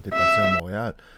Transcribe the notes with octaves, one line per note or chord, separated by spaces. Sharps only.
E5